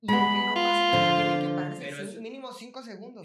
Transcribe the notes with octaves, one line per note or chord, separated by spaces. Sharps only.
G#3 B3 B5
F4
D3 F3